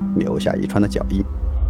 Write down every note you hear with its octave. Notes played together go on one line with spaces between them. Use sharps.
G3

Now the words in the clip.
留下一串的脚印，